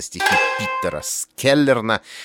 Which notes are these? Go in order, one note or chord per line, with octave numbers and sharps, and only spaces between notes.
G4
G#4
C5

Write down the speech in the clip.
стихи Питера Скеллерна,